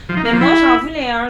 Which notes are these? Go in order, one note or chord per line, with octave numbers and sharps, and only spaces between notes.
F3
D#4
A#3
F3
E4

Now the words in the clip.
Mais moi, j'en voulais un.